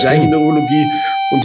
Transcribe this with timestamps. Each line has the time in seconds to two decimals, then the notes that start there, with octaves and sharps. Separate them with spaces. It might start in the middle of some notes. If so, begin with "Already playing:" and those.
Already playing: F#5
0.69 G5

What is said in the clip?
gleich in der Urologie. Und